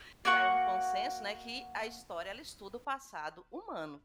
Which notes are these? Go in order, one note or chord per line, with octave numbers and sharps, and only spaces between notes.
A#3 F#4 F#5 C#6